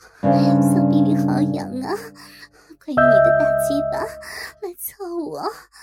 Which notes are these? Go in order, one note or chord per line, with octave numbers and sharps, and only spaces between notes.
G2 C#3 C#4 C5 D5
C#2 D#5 E5 E6 G6